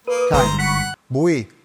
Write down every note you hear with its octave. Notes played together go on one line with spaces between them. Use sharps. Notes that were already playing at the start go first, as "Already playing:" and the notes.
A#3 B4 D#6
G1 G#2 C5 A#5
F#5 B5 C#6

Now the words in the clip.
keins. Boe,